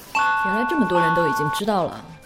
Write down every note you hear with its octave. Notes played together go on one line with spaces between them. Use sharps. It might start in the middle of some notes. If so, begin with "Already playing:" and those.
A5 C#6 F#6 E7
A5 C#6 F#6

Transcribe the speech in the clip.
原来这么多人都已经知道了，